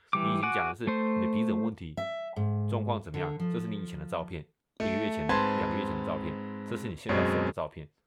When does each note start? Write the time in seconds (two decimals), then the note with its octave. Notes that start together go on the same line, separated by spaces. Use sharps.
0.13 E3 G3 D6
0.43 F#4 F#5 G#5 D6
0.87 A3 C5
1.97 E5
2.36 G#2
3.14 D3
3.40 F3
4.80 A3
5.29 G#2 C4 B4 A5 C6 G#6
7.09 F#2 B2 G#3 C4 C#5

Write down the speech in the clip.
你以前讲的是你的鼻疹问题状况怎么样？这是你以前的照片，一个月前、两个月前的照片，这是你现在手的照片，